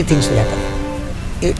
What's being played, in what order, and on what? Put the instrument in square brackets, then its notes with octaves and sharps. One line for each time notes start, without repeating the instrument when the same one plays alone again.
[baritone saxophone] G2 [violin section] D4 C5